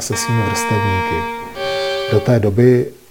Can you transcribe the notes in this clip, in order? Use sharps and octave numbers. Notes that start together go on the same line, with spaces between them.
A#3
G4 C#5